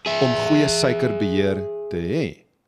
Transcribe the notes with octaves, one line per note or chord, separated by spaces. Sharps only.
G#4 E5